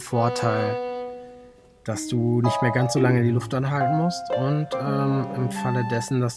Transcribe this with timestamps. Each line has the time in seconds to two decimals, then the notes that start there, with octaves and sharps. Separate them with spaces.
0.12 B3
1.94 D#4
2.44 C#5 D#5 E5 G#5 B5 D#6
2.79 D5 F5 G#5
2.97 C#4 E4 F4 G4
3.18 A2
3.81 C4 F5
4.30 C5 D5
4.72 A#3 C4 C5 D6
4.86 C#3 G#3
5.18 G3
5.56 A5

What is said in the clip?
Vorteil, dass du nicht mehr ganz so lange die Luft anhalten musst und ähm, im Falle dessen, dass